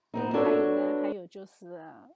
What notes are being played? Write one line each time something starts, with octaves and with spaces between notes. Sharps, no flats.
B3 C4 D#4
D4 F#4 A4 B4 C#5